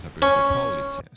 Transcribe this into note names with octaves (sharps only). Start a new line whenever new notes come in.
C#4